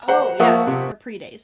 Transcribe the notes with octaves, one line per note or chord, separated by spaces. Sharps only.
C5 F#5 A#5
F3 A#3 E5 F#5 C#6 D#6
C3